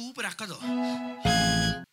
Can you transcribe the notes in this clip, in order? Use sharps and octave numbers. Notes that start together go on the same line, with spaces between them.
B3 E5 G#5
A1 F2 C3 G#4 F5 F#6 G#6